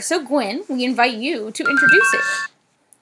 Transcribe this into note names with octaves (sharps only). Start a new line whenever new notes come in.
F6
G6
E7
C#6
A6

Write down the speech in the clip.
So, Gwen, we invite you to introduce it.